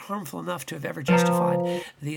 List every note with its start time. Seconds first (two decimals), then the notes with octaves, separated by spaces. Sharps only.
1.08 F3 B4 A#5